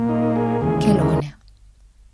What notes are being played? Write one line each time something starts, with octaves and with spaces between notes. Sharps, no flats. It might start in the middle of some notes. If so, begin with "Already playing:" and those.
Already playing: A#2 A#3
D#4
G#4
D#2 C#3 E3 G#3 G#4
A#4